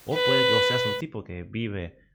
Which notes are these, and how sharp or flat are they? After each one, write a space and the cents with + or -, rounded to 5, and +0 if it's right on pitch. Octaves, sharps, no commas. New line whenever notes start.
B4 +10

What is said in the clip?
O puede que vos seas un tipo que vive